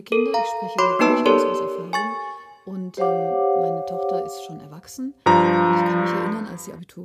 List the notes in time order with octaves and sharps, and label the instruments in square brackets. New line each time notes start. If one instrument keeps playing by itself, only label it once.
[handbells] A4 A#4
F5 A#5
F#4 C#5 B5 C6 D6
A#3 B3 D#4 B4 A5 E6
G4 A4 A#4 C#5 D5 C6
G#5 C#6 A6
[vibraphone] G4 C5 C#5 F5 F#5 D6
[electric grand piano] G2 F3 A#5